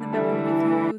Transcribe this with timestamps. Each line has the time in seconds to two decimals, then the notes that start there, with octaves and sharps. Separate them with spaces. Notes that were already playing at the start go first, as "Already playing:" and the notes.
Already playing: D3 G3 D4
0.13 D3 E3 G3 D4 A4 E5